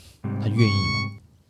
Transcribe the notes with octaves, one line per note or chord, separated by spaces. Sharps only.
G#2 C3 G3
C#6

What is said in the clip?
他愿意吗？